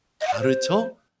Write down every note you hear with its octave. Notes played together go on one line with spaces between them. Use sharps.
D#5
F#5
D5
C5